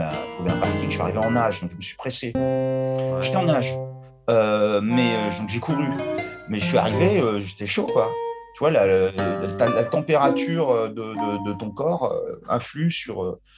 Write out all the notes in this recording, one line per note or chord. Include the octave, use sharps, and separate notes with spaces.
A#3 E4
A2 F3 A#3 C4 D4
F#2 D#3 G3 G#3 C4
B4
C3 C4
F3
C#3 E3
F#3 D#4
F5
F3
G#2 F3 G3
A#4
G2
D5
C4 C#4 E4 B4
D4 F5 A#5